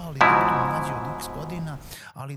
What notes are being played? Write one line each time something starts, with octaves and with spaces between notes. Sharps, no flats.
G#2 B2 F3 F#3 E4